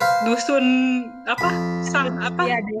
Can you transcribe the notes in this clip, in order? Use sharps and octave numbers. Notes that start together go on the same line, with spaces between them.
B4 C5 F5
F2 B5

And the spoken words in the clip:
dusun apa sang apa Iya, desa.